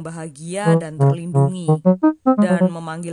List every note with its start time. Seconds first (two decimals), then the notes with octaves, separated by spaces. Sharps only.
0.66 E3
1.00 C#3
1.34 C#3
1.68 D#3
1.86 F#3
2.03 D#4
2.26 C4
2.38 G#3
2.49 F#3
2.60 F#3